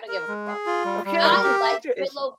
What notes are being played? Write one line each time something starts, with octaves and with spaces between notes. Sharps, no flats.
A#4
G#3
G#4
F4
G3
G3
A#4
G4
E5